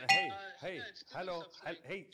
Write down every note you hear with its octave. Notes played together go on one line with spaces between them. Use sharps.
G5 B6 D#7 F7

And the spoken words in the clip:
men hey, hey, hallo, hey.